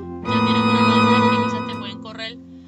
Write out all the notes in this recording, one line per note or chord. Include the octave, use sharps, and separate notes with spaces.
A2 A#3 B4 D#6